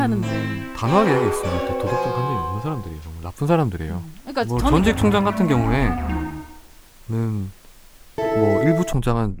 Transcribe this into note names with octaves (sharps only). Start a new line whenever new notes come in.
C4 E4
A#2 C4 E4 G4
B2 F#4 G#4 B4
C4 C#5 D5
F3 C5 G#5
A1
B1
F2
G#2
G3
A3
C#4
D#1
B3
D2
D#4
E4 A4 E5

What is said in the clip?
하는데. 단호하게 얘기할 수 있는 것 같아요. 도덕적 관점이 없는 사람들이에요. 정말 나쁜 사람들이에요. 음. 그러니까 뭐 전직 총장 같은 경우에는 음. 뭐 일부 총장은